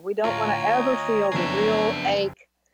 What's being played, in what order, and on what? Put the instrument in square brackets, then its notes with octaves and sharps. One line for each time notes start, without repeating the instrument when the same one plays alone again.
[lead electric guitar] D2 [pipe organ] A2 [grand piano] F4 [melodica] C#5 A#5
[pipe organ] D#5 D#6
[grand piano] F#1 F2 [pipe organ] B3 D4 [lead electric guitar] G#4 E5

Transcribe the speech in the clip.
We don't want to ever feel the real ache,